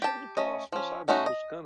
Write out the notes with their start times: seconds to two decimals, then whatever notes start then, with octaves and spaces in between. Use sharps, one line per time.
0.02 G4 A5
0.37 A3 C#4 D#5
0.72 F3 C#4
1.08 G#3 A3 C#4 D#4 F#4
1.26 D#5